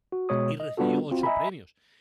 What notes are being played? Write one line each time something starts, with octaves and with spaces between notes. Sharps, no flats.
F#4
B2 G#3 C#5 D#6
D#5
G3 B3 D4 F4 F#4 A4
C4 F4 F#4
D#5 E5 G#5 A#5 B5